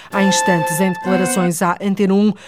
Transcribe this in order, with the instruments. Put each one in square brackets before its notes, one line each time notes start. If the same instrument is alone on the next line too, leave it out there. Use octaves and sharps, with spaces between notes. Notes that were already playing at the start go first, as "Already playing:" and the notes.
[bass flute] C5 [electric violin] A5
[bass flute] B3 [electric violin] C5 F#5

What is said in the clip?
Há instantes, em declarações à Antena 1,